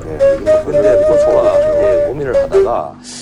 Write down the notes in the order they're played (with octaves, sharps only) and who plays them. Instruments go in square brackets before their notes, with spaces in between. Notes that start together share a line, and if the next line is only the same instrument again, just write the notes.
[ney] C#5
D#5
D5
D#5
D5
D#5
D5
D#5
D5
D#5
D5
D#5
D5
D#5
D5
C#5
G4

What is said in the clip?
네, 요즘 뭐 근데 포스코가. 이제 예. 고민을 하다가